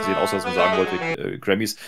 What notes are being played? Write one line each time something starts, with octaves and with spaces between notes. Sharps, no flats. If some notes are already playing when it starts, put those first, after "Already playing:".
Already playing: A3
B3
A3
G#3
F#3
E3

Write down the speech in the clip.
gesehen, außer dass man sagen wollte, äh, Grammys.